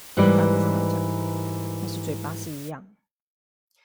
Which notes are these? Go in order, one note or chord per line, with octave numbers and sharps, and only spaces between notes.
G#2 E3 G3 A#3 B4 D5